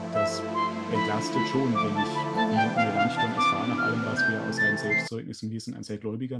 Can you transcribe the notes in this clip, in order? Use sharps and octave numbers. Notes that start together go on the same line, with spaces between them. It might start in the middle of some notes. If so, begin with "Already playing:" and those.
Already playing: G2 F3 A3 E4
E5
C6
D3 F3 A3 E4 B5
B5
D6
A5
B5
A5
C3 E3 B3 D4 G5
F5
F5
A5
D6
F6
C3 E3 A3 G6
A6
C7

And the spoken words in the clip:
Das entlastet schon, wenn ich, mhm. wie Melanchthon es war, nach allem, was wir aus seinen Selbstzeugnissen wissen, ein sehr gläubiger